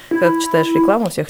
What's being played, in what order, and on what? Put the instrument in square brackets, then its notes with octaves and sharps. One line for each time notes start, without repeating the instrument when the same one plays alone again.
[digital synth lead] E4